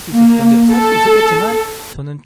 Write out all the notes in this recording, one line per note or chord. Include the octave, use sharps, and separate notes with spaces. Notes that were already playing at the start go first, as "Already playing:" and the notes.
A#3
A4